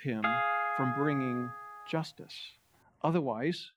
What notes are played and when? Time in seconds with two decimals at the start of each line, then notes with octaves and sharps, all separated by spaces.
0.24 G#4 F5